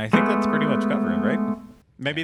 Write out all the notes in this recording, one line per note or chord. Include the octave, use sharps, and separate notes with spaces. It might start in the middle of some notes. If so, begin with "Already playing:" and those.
G#3 A3 B3